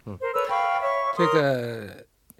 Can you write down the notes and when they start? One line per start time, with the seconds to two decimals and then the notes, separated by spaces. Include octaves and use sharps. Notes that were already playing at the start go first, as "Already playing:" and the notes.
0.21 A#4 C5
0.34 A4 B4 C#5 E6
0.49 F5 G5 B5 C#6
0.82 C#5 E5 C#6
1.17 A#4 C6 D#6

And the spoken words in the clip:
嗯，这个